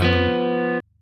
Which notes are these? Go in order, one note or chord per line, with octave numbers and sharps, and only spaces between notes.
F3 B3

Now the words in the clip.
Ehm,